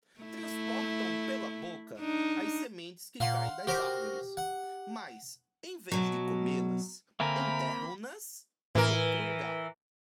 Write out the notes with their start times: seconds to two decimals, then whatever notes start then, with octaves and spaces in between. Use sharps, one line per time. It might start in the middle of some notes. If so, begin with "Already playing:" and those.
0.20 A3 E4
1.99 D4 D#4
3.20 A#2 F5 F#5 C6
3.67 F#4 G4 A#4 C5
4.37 F#5
5.92 B2 F#3
7.20 D3 A#3 C4 A#4 E5 G#5 A#5 B5
8.75 A2 E3 A#4